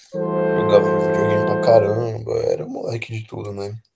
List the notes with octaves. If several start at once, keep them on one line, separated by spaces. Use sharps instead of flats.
E3 G3 A3 F#4 A4 C5